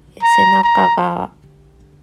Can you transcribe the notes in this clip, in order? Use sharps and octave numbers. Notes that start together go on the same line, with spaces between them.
A#5
A#5